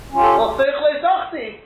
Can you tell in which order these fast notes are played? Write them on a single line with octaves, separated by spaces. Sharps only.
C#4 F4 G4 A4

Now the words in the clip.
So